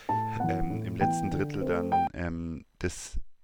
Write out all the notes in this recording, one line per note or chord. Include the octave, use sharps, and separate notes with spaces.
A2 A5
E3 B3 F#5
A2
E3 B3 G5
D3
C4
A3
G5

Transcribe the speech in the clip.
ähm, im letzten Drittel dann ähm, das